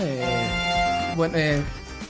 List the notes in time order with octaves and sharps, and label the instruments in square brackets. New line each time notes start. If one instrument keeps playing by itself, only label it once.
[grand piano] F3 [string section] F5
[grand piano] F3
F3
F2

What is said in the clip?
Eh, bueno, eh,